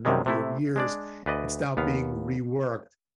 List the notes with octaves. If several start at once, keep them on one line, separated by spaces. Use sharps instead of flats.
F#2 C3 D#3 G3 G#3
C3 A3 E4
G#3 D4 D5
D2 B4 D5 D#5
D#2 B3 F5